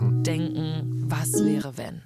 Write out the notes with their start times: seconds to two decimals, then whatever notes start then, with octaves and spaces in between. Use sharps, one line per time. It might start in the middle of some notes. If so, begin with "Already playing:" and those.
Already playing: B2 D#4 F#4
1.34 G#3 D#4 G#4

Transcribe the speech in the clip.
denken, was wäre wenn.